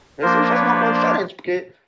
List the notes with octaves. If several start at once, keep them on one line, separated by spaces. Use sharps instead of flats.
F3 A#3 D4 A#4 C5
B4 C#5
C5 D5